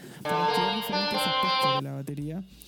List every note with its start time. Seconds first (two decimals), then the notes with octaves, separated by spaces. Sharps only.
0.25 D3
0.48 A#3
0.92 D4
1.14 C4
1.44 C4
1.63 C4